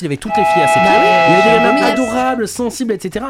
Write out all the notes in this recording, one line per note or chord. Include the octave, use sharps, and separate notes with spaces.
E5 G#5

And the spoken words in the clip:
Il avait toutes les filles à ses Bah pieds. il y avait des un gamins adorables, sensibles, etc.